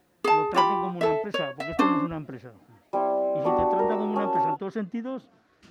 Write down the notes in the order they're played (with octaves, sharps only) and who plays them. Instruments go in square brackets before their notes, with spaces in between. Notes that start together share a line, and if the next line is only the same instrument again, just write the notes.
[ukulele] G#4 A5
F4 G4 B5
A4 E5
C#5
E5
C#4 D4 C5
[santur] G3 C4 E4
B3 D4 F#4 G4
A#4
E6
C#4 A5
A5